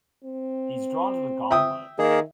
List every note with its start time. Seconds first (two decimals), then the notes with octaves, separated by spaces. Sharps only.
0.24 C4
1.51 E5 G5 D#6
1.99 D#3 A#3 G#4